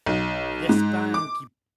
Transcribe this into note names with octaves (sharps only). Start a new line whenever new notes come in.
B1
G#2
D6